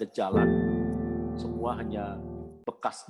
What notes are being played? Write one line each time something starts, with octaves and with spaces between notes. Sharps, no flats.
D#1 F3 A3 B3 G4 A6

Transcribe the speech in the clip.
ada jalan, semua hanya bekas